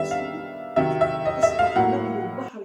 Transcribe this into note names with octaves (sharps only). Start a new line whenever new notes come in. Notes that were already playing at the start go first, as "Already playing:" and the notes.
Already playing: D#3 G3 B3 D4 E5
F5
C3 D#3 F#3 E5
E5
D#5
E5
F5
A2 F#3 A#3 F#5